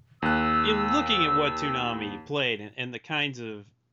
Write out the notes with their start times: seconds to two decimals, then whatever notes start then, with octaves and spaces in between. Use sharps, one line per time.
0.22 D#2 E6 F#6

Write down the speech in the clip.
in looking at what Toonami played and, and the kinds of